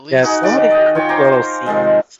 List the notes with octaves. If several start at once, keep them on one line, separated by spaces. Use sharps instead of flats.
D#4 F#4 G#4
D#3 F#4 D5
D#5 G5
F4 C#5 G5
C5 G#5 A#5 D6
C3 D#3 F3 G#3